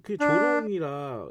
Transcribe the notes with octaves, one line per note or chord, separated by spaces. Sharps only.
D4